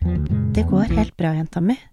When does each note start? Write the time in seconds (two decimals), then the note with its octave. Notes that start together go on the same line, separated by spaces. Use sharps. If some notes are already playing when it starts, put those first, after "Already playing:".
0.02 E2 F3
0.15 D2
0.29 F#2 A#2 C#3 G#3
0.55 E2
0.69 D3 B3 C#4
0.87 A#1 E2 D#3 E3